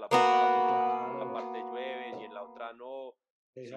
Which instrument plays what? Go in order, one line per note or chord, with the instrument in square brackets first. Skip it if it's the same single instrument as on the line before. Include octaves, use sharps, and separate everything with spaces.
[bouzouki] A#3 B3 F#4